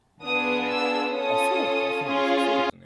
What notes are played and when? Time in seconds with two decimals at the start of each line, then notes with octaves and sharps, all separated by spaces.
0.23 B3 D4 F4 G#4 D#6
0.69 E6
1.14 C#4 F4 A4 D#6
2.03 C#4 F4 G#4